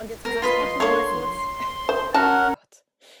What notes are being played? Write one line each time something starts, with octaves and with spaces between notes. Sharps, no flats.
A#4
F4 B4 D#5 C6
D3 A#3 C#5
C5
C#4 F#4 A#4 F#5 A5